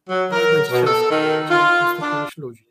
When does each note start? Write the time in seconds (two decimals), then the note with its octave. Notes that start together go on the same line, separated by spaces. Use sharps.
0.10 F#3
0.32 A#4
0.71 B2
0.86 A4
1.10 D#3
1.50 F4
2.02 D4